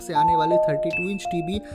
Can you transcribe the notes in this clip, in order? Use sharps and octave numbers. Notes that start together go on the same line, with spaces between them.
A5
D#5
E7
F5